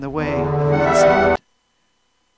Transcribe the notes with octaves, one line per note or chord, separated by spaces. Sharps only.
E2
D3
E2
G3 F#5
E5
E2
F#5
E2